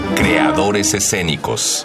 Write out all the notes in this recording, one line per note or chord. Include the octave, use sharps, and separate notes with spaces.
G3
E4
C3
D#4